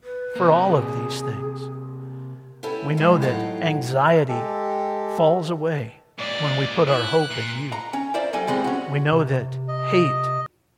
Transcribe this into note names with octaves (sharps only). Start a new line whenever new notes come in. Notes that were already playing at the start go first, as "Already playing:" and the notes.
B4
C3 A#3
G#4
B3 C#4 E4 G4 A4
B2 D#3 E3 G#3
A2 F#3 D#4 F4 G4 F#5
G#3 G4 A4
A#2 G#3 D5
E4 F#6
A#2
A#5
C#4
A#4 C5 D5 E5 F5 A#5
F#3 G3 A4 G#5
E3 G3 G#3 C4
C#4 F#4
C3
D#5